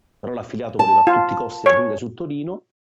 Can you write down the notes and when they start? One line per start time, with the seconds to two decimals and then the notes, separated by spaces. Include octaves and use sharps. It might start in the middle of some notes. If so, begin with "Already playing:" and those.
0.79 A5
1.07 F4
1.66 C#5